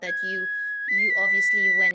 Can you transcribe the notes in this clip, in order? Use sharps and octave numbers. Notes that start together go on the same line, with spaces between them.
G#6
B6
C7
B6